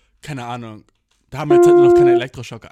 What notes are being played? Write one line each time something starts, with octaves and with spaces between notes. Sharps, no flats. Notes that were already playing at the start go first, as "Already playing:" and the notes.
F4